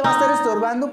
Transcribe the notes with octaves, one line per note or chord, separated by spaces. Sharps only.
D#4